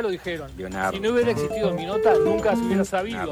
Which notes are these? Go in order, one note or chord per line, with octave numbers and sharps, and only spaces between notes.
A#2
D3
E5
F3
G5
A4
G4
E4
D2
A#3
G3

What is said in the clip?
lo dijeron. Leonardo. Si no hubiera existido mi nota, nunca se hubiera sabido.